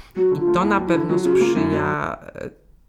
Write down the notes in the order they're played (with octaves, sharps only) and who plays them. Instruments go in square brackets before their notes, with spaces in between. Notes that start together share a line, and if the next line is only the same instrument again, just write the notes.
[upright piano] F#3 [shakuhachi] F#4
[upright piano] D3
[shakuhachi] F4
[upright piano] A3
[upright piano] D#2 [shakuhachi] E4
[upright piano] F#3
[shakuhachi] E4
[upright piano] D3
[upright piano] F#3 [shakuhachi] F4
[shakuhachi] F4
[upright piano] C#3
[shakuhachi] F#4
[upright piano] A#3 [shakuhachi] F4
[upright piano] F#2 [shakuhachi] E4
[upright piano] F#3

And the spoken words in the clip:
i to na pewno sprzyja e,